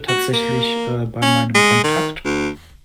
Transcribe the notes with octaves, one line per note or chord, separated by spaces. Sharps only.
F#4
A#3
C#4
G#3
D#3
D2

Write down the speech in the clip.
tatsächlich äh, bei meinem Kontakt,